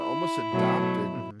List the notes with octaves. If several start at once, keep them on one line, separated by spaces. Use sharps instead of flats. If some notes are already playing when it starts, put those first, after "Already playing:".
Already playing: E4
B2 F#3 A3